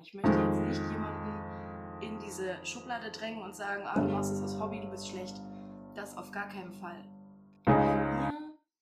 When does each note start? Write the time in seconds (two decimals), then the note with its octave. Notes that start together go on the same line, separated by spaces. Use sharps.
0.24 F2 D#3 G#3
3.96 G1 G2 G3
7.67 C#2 C#3 G#3 D#4 G#4